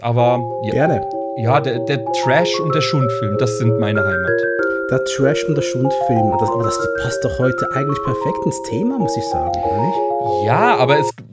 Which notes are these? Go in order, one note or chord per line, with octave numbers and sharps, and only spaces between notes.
F4 C5 G#5
G4 C5
G4 C#5 G5
E4 G4 C#5
E4 A#4 C#5
E4 G4 C#5
F4 C5 G#5
A#5
F4 G#4 C5
C#6
G4 C5 E6
G4 C#5 E6
E4 G#4 C5
E4 G#4 C#5
G4 C#5 F6
G6
F4 A#4 C#5 G#6
G6
E4 G4 C5 F6
G4 C5
F4 A#4 C#5
F4 C5
G4 C5 G#5
F5
F4 C5 G5
A#5
F4 A#4 C#5 C6
E6
E4 A#4 C#5 F6
G6
G4 C#5
F4 C5 F6
E6
E4 G#4 C#5 E6
C#6
E4 G#4 C5 C6
A#5
E4 G4 C5
F4 A#4 C#5
E4 A#4 C#5 G#5
G#5
F4 C5 G5
F5
E4 A#4 C#5 G#5
A#5
F4 G#4 C#5 G#5
F5
F4 G#4 C5 G#5
F4 G#4 C#5
F4 G#4 C5 A#5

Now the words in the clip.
Aber ja, gerne. Ja, der, der Trash- und der Schundfilm, das sind meine Heimat der Trash- und der Schundfilm. Das, aber das passt doch heute eigentlich perfekt ins Thema, muss ich sagen, oder nicht? Ja, aber es